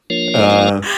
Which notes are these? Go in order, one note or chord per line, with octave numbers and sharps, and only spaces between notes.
F3 A#3 D4 F4 A#4 C#5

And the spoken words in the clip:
Uh,